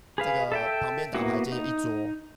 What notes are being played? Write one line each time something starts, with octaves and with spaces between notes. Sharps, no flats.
G#4 B4 F5
A4 E5 G5
A#3 B3 E4 F#4
D#4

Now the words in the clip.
这个旁边打牌间有一桌。